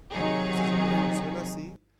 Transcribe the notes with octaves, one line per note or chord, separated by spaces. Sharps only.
C3 D#3 F#3 D#4 G#4